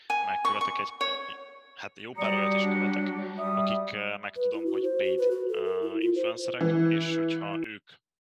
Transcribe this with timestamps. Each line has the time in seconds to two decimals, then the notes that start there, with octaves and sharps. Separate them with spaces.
0.10 G#5
0.45 C#6
0.61 C#6
1.01 C#5
2.18 F#3 G3 D5 A#5 D#6 C#7
2.60 D4 F#4
3.38 G3 E5 D#6
4.36 B4
4.54 E4
4.66 F#4
4.84 C5
5.04 F#4
5.18 B4
5.31 F#4
5.49 A4
5.65 A#4
5.82 E4
6.00 F4
6.16 C5
6.61 E3